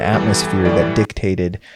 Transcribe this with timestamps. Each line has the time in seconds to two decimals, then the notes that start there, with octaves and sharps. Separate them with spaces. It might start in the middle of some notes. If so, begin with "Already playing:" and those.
Already playing: A4
0.12 E2 E3 G3
0.65 A2 E3 G3 D5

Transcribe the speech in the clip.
atmosphere that dictated